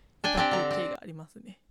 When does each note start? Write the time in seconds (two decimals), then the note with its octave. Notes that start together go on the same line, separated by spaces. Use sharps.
0.24 D4 G5 G#5
0.37 C4 D4 G4
0.51 D3 A#5
0.71 C4